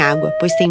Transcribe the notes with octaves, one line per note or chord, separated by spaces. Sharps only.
D#5
E5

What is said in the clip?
água, pois tem